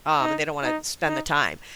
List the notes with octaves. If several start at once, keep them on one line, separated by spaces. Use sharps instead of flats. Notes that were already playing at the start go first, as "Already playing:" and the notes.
D#4
D#4
D#4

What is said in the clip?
Um, and they don't want to spend the time.